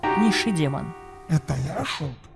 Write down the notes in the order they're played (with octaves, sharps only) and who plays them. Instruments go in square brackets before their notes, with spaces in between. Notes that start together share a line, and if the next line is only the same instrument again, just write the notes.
[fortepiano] D#4 F#4 G4 G5 A#5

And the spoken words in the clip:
«Низший демон». Это я шут?